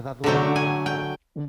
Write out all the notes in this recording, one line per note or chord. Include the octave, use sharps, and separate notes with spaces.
D3 F#3 A3 G5
G#5
G5